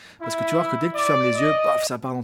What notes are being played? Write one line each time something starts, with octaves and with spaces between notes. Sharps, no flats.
E4
D5
D#5